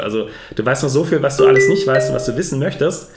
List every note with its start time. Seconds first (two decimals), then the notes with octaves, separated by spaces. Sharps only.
1.39 G4
1.56 B6
1.95 D#5